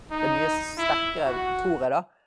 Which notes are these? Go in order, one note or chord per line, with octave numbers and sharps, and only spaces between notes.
D#4
E4
F#4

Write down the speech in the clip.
det er mye sterkere, tror jeg, da,